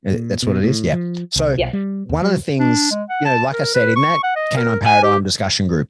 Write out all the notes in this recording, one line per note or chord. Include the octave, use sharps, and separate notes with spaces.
A#2
B2
A2
F3
C2
B1
G3
D#2
F#3
D4
G#3
F#5
A5
A#4
B4
C#6
F#5
D#5
A#4
G#5
G4